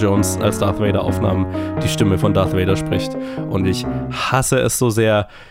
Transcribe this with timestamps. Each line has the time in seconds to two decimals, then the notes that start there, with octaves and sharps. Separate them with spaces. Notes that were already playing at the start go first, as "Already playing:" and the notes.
Already playing: D#4
0.16 F#2
0.39 A3
0.62 D#4
0.85 F#2
1.08 F#2
1.31 F#2
1.54 D#4
1.77 D#3
2.00 D#3
2.23 D#3
2.45 D#3
2.69 D#3
2.92 C4
3.15 C4
3.37 D#3
3.61 B2
3.84 C2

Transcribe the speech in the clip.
Jones als Darth Vader Aufnahmen die Stimme von Darth Vader spricht. Und ich hasse es so sehr.